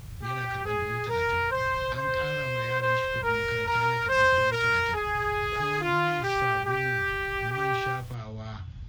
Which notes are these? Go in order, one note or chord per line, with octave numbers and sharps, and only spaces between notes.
G4
G#4
A#4
C5
C5
C5
A#4
A#4
C5
A#4
G#4
F4
G4
G4
G4